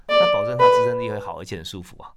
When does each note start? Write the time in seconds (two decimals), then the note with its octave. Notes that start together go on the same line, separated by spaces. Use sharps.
0.10 D5
0.60 B4